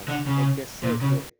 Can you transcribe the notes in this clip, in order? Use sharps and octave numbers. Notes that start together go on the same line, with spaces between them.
D3
C#3
A#2
C#3